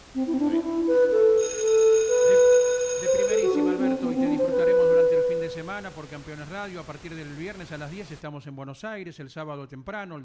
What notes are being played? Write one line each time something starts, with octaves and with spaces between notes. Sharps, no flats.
C4
E4
C4
D4
E4
E4
B4
A4
A4
B4
C5
B4
A4
F#4
D4
C4
B3
C4
D4
C5
B4